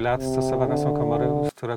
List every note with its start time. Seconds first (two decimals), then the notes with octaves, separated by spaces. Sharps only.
0.16 C3
0.68 D3